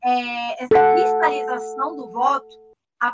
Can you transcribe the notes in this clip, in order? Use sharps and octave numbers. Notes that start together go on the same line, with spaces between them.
A4 F#5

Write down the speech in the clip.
é, essa cristalização do voto, a